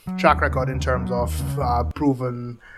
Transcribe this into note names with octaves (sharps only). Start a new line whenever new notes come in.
F#3
D#2
C#3
D#2
F#3
D#2
C#3
D#2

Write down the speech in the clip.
track record in terms of uh, proven